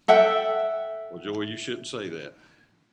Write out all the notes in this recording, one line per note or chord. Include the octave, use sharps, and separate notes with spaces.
A4 E5 F#5 G5